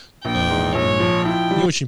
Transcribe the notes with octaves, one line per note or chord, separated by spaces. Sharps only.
A#1 G5
G#2
A#1 C#5
F3
E4 G5
G3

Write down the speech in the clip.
А, не очень